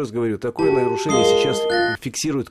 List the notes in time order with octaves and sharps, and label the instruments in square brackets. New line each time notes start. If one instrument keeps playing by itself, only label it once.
[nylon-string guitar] F#4 G4 [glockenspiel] A5
[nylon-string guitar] G#3 F4 G#4 [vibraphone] A#4 D#5 [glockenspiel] D#6 C7 G7
[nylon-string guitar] F4 [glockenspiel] F#6 A6 A#6